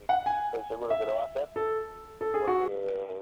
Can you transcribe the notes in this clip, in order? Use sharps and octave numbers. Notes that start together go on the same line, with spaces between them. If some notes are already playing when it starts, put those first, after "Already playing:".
F#5
G#5
E5
A4
A4
G#4
F#4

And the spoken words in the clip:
estoy seguro que lo va a hacer porque